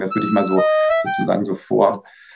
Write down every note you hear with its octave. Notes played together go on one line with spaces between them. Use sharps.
E6
D#5
E5
G5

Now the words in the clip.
Das würde ich mal so sozusagen so vor,